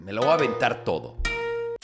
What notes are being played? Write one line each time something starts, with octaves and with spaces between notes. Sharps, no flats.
B3
A#2
A#4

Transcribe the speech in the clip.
Me lo voy a aventar todo.